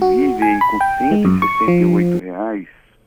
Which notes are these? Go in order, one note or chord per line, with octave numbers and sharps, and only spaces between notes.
F#4
G#5
B5
G5
G#3
F#2
C#6
F3